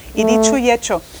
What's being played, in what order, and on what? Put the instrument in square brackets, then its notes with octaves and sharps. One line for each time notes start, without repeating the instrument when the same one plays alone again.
[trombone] A3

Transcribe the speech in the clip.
Y dicho y hecho,